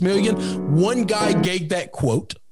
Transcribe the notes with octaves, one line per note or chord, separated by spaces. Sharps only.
F#2 D3 F#3 B3
D3 F3 G#3 B3 E4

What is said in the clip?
million, one guy gave that quote,